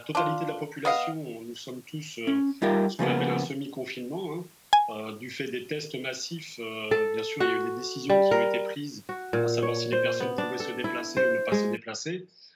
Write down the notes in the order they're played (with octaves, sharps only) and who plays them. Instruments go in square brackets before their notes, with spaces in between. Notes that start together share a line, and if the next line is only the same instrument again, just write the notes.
[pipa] D4 F4
B3 D#5 F5
[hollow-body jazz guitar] C#4
G3 D#4 F4 G4 A#4 E5
C#3 F3 A#3 B3
[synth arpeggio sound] G#5
[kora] A4
F#4
G3
A#4
F#4
A#2
C#5
C5
B3
D4
A4
E4
C5
G#3